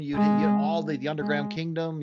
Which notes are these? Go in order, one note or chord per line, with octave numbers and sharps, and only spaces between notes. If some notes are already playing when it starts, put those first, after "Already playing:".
G#3
G#3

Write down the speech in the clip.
You'd you Mhm. all the, the Underground Kingdom.